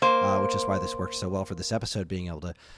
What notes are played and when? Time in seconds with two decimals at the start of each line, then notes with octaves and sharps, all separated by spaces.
0.02 A#3 C5